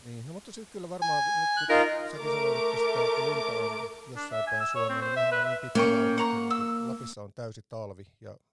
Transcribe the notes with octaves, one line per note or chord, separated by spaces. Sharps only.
G#5
F#6
D#4 F4 A#4
A3 A#4 D6 D7
D4
E5
G#5
E6
C#5
C4
C5
E5
B4
E5
A#3 C#4 G5 C#6
F#5 A#5 C#6
E6